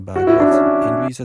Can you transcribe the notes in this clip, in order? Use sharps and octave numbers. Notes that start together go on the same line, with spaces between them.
F#4
E4
D4
C#4